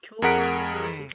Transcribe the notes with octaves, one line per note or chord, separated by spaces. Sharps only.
F2 G#4 A#4 F#5 B6 D7